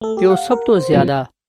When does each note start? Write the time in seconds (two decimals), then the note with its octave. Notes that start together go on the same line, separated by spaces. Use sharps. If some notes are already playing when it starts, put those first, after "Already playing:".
0.01 A3 A4
0.17 G4
0.30 F5 F#5
0.51 A#4
0.77 C5
0.92 A2 C3 F3 F#3 B3 C#4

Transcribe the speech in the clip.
ਤੇ ਉਹ ਸਭ ਤੋਂ ਜ਼ਿਆਦਾ